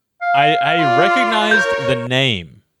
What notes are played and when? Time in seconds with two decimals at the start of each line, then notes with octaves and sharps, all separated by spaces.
0.22 F5
0.79 F4 D5
1.51 A#4 C#5 G6